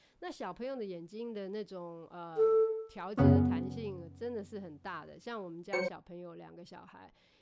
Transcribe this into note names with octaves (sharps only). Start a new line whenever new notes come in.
A4
F#2 C#3 B3 C#4
F#3 C5 C#7